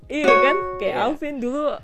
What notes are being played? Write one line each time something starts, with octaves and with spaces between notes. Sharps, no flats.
F#4 C#5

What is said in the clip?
Iya kan? Kayak Iya. Alvin dulu